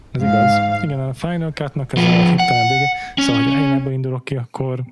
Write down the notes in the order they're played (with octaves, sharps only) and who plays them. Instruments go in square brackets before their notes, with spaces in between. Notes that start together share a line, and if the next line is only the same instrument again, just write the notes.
[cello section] G#2 F5
[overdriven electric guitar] F3 B3
F#5
C#4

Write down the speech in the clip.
ez igaz. Igen, a Final Cut-nak ez a hirtelen vége. Szóval, hogyha én ebből indulok ki, akkor